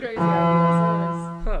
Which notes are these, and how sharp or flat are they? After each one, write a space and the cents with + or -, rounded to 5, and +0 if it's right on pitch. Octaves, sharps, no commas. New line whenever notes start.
E3 +45